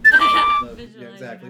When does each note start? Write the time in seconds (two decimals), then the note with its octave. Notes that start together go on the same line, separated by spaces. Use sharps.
0.05 A6
0.13 G6
0.20 D6